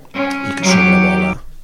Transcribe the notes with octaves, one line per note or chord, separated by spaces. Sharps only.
C#4
F#3 G4